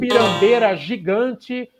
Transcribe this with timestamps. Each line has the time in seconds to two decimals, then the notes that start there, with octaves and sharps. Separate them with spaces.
0.10 G#3
0.15 A2
0.20 G3
0.26 F3